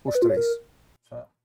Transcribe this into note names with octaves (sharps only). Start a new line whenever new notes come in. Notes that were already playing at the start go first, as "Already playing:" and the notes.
D5
B4
F4
C#5
A#4